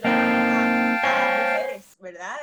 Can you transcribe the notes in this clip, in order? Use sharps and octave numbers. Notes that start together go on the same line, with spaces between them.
A#3 C4 D#4 F5 G5 A5
C5 C#5 G#5